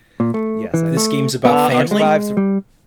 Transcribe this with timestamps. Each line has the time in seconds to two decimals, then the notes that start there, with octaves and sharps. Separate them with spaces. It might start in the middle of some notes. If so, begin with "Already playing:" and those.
0.20 A#2
0.34 A3
0.74 E3
0.97 A3
1.45 B3
1.72 B3
1.91 G#3
2.37 G3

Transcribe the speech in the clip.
Yes, I This know. game's about Uh, Ark family. Survive, sur-